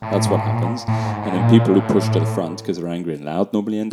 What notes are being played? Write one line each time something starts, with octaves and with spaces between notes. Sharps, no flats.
A2
G#2
A2
A#2
A2
G#2
G#2
A#2
A2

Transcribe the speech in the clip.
That's what happens. And then people who push to the front because they're angry and loud normally end